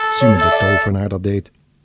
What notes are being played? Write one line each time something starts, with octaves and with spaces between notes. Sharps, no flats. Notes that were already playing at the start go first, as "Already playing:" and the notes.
Already playing: A4
C#5
A4 E5
D5